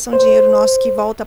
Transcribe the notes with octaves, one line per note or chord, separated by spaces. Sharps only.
C5